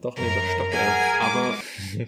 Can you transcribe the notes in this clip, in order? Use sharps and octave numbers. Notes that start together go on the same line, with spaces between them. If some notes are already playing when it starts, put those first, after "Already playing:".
F#2 A#4
G#4 A#4 F#5 G#5
G#3 D6